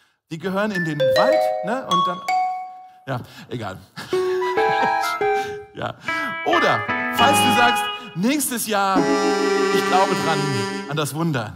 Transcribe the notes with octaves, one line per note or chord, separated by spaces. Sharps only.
A6
C5
D#5
F#5
C#6
F#5
F#4
B5
E4 A4 G5 G#5
A#5
F5 E6
G#4 G5
E4
G#4 D5
B3 E4 A4
G#2 F#3 G3 G#4 G#5
B4
G3 C#4 E4 G4 G#4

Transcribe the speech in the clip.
die gehören in den Wald, ne, und dann, ja, egal. ja. Oder, falls du sagst, nächstes Jahr, ich glaube dran, an das Wunder.